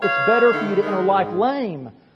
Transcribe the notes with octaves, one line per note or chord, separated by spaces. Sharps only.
B4 C#5 F5
D3 D#3 E4 A4
D#3 G#3
G#2